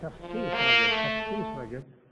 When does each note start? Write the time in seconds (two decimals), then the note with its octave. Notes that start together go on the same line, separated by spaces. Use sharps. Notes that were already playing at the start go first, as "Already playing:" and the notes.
0.20 F3
0.54 A#3
0.89 A3
1.23 A3